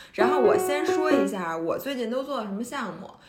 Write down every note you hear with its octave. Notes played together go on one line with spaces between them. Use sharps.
F#4
G#4
F#4
F#4
C#4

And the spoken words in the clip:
然后我先说一下我最近都做了什么项目。